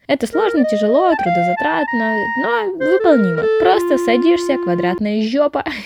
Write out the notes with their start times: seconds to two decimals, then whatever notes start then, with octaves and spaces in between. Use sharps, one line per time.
0.33 A#4
0.57 D5
0.64 D#5
0.94 D#5
1.11 A5
1.18 G5
1.26 F5
1.57 A5
1.87 A#5
2.80 C5
3.00 A4
3.11 A#4
3.36 A#4
3.42 A4
3.73 F4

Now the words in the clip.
Это сложно, тяжело, трудозатратно, но выполнимо. Просто садишься, квадратная жопа